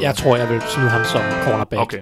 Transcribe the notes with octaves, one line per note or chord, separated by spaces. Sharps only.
B2
D#4
A3
G4
A3
F3
C3
G3
D5